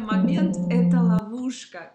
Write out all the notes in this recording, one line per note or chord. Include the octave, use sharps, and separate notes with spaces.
F#3
F3
F#3
F3